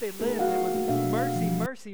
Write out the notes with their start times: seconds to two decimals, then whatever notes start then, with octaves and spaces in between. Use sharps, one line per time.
0.20 A3 B3 D#4 G#4 A#4 B4
0.39 F#4 B4 F5 F#5
0.74 A3 A#3 F#4
0.88 B2 B3 D4 A4 E5 F5
1.16 A3 F5 F#5
1.35 E3 F3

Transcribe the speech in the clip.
they lived. It was mercy, mercy,